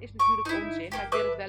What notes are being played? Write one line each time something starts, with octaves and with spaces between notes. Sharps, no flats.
C#6 D6
D#4 E4
A#3 C#4 G4
B4 E5 D6 F#6